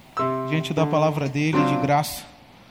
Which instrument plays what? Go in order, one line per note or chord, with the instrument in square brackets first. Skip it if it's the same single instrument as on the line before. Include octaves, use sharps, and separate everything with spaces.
[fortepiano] C3 E6
D3
F#3 C4 D4 F4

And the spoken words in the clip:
diante da palavra dele de graça